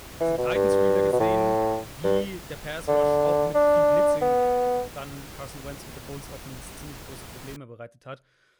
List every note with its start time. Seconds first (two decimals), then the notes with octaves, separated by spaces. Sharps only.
0.20 E3
0.38 B2
0.54 G2
1.13 B2
1.20 A2
2.04 G2
2.88 D3
3.55 D4
4.22 B3